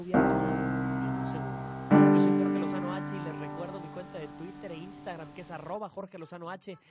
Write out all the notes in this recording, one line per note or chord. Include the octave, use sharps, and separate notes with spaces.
C2 C3 D#3
D3 G3 D4